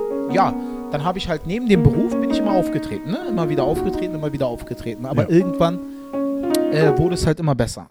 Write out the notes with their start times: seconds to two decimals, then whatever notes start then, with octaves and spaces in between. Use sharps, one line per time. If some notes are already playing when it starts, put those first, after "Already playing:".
Already playing: G#4 A#4
0.11 C#4
0.29 B3
1.74 A#3
1.93 A#3
2.11 C#4
2.30 D#4
2.49 D#4
3.21 F4
3.39 F4
3.58 F#4
3.76 F#4
3.94 D#4
5.40 C#4
6.13 C#4
6.43 F4
6.50 D#4
6.81 G#4
6.86 F#4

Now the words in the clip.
ja, dann habe ich halt neben dem Beruf bin ich immer aufgetreten, ne? Immer wieder aufgetreten, immer wieder aufgetreten. Aber Ja. irgendwann äh, wurde es halt immer besser.